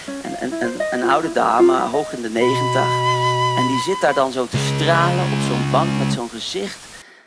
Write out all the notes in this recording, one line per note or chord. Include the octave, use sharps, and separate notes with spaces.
C#4
F5
E4
C5
D#5
F4
E4
A#4
F4
B4
D#5
B2 B5
C#3 G#3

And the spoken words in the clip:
En, een, een, een oude dame, hoog in de negentig. En die zit daar dan zo te stralen op zo'n bank met zo'n gezicht